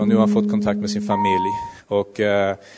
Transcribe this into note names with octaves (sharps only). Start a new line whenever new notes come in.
G#3
A#5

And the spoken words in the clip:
Och nu har han fått kontakt med sin familj. Och eh,